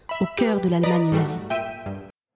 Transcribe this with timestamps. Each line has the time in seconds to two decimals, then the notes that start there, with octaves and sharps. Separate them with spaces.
0.09 E5 B5
0.39 G4 B4
0.83 B4 D5 D#5 A#5 B5
1.12 G#2 G3 A3 F#4
1.50 A#2 E5 G5 D#7
1.86 G2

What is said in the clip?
au cœur de l'Allemagne nazie.